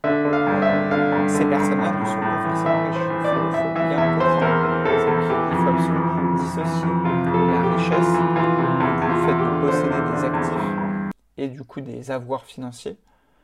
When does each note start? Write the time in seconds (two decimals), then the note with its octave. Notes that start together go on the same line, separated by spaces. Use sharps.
0.04 D3 E5
0.25 D3
0.33 F5
0.47 G2
0.62 E5
0.69 D3
0.91 D3 F5
1.12 G2
1.34 D3
1.57 G2
1.79 A2
2.01 A2
2.22 A2
2.45 E3
2.66 E3 E5
2.89 E3
2.95 C5
3.10 E3
3.24 D5
3.32 E3
3.54 E3 E5
3.75 E3 E5
3.98 E2 E5
4.20 E3 C5
4.41 E2 A#4
4.63 E3
4.85 E2 A4
5.07 E2
5.30 E3 G4
5.51 F2
5.73 E3
5.95 F2
6.17 F2
6.39 F2
6.61 E3
6.83 F2
7.04 C3 F4
7.26 F2
7.34 A4
7.48 F2
7.63 G4
7.70 E3
7.92 E3 F4
8.14 E3
8.36 E3 F4
8.58 C3
8.80 E2
9.02 E2
9.09 F4
9.24 E2
9.39 G4
9.46 D3
9.68 D3 C5
9.90 E2
10.12 D3
10.34 E2
10.56 G2
10.78 G2